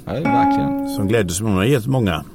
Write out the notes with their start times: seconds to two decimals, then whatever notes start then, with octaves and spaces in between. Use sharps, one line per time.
0.25 C#4